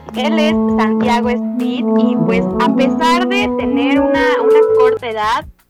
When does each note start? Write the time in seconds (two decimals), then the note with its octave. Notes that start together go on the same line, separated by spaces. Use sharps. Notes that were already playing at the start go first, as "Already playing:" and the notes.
0.10 A3
1.53 B3
1.77 A3
2.02 B3
2.18 E3
2.25 F#3
2.50 A3
2.66 C#4
2.74 B3
2.97 B3
3.70 C#4
3.93 C#5
4.17 B4
4.41 A4
4.65 A4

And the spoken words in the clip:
él es Santiago Speed y pues a pesar de tener una, una corta edad,